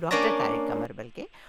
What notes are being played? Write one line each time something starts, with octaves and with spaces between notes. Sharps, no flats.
A#3 C#4 D4 D5 A#5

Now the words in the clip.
ڈاکٹر طارق قمر بلکہ